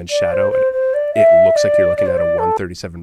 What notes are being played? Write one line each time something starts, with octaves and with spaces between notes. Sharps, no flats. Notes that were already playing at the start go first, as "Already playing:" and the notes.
D5
C5
C5
C5
D5
E5
D5
D5
C5
D5
A4